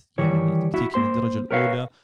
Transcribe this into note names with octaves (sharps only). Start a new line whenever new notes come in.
D#3 E3 G3 C#5
E4 F#4 E5
A#3 C5 C6
A#4 B4 C#5 E5 F5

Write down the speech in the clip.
يعني تكتيكي من الدرجة الأولى